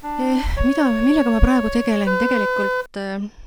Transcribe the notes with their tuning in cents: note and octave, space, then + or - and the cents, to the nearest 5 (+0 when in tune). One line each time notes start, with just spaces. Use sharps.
D4 +10
C#5 +10
B4 +40